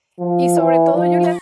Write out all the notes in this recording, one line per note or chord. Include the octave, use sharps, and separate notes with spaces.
F3
E3
F3